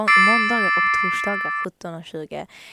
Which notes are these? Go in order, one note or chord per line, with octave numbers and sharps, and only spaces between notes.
D6 E6 A6 C7 D7